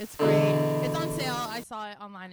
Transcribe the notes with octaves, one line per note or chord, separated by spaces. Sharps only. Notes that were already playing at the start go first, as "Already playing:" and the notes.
E2 B2 D3